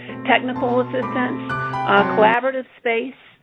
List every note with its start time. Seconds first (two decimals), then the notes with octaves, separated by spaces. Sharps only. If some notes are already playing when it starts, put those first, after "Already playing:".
Already playing: B2
0.08 A3 C4
0.56 B2 A5 C6
1.02 A3 C4 B5 D6
1.49 C3 D6 F#6
1.73 G5 B5
1.97 F#3 C4 A5 C6